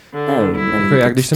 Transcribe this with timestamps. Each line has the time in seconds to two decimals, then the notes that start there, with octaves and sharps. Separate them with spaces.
0.14 D3
0.55 E4